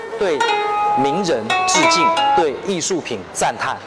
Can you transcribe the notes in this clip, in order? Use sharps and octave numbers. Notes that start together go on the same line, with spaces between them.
A#4
G#4
F#4
D#4
E4
C#4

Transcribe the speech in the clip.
对名人致敬，对艺术品赞叹。